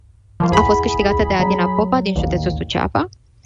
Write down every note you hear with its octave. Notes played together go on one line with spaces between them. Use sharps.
F3 A#3 F4
E2 G#4 B5
F#3
A1 D#2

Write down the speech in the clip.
a fost câștigată de Adina Popa din județul Suceava.